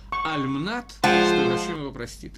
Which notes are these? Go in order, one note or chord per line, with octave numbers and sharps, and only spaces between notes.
C#6
F3 G#3 F4 G#4 C5 F#5 G5 A5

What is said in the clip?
Альмнат– что Гашим его простит.